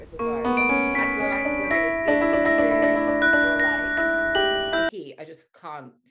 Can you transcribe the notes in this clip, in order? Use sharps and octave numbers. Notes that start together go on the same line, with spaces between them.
A#3 C#6
B3
D7
C#4
C#4 B6
C#4
B6
D4
E4 A#6
D4 A#6
E4
D4
E4 A#6
D4
E4
D4 A#6
E4
D4
E4 F#6
D4
A#6
E4 A#6
G4 F#7
E4 G6